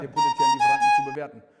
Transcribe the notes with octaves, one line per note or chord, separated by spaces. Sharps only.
A#5
A#5
G#5
G#5